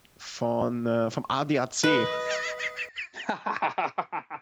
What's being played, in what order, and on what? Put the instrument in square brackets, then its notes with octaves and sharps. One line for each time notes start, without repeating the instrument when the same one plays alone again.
[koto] B4 [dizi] D#5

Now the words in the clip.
von äh, vom ADAC.